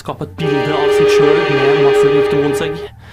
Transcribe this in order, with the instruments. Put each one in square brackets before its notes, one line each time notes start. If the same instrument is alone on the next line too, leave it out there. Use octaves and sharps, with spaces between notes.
[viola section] D#4 G4 G#4 A#4 D5